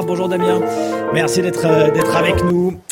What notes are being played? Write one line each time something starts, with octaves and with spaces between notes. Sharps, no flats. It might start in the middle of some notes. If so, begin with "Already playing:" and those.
Already playing: A#2 A4
A#2
A4
A2 A#4
F5
A2 D#5
C5
A#2 A#4
A#2
A#4
A2 A4
A#4
A2 C5
D5
A#2 C5